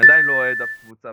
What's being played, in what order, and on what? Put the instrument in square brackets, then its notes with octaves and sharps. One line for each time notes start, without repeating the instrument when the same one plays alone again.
[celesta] A6